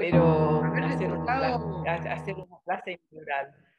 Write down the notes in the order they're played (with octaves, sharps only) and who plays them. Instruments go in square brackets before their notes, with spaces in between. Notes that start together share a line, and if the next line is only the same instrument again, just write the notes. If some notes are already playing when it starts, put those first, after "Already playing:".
[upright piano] E2 D#3